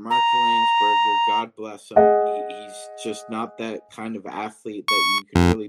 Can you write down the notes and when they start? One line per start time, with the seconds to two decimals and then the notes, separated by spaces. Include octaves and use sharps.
0.10 A#5
1.96 G#4 D#5 F#5
4.88 C#6
5.35 F2